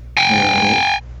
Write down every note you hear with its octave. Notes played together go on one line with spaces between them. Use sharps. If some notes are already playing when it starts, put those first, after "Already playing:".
G5 G#5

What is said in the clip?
É,